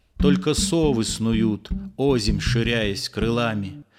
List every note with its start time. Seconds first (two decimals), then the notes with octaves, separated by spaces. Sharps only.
0.20 F#3
0.58 G3
0.83 G#3
1.08 E3
1.33 F#3
1.71 G3
2.08 F3
2.28 D#3
2.46 B2
2.65 C3
2.83 C#3
3.22 D3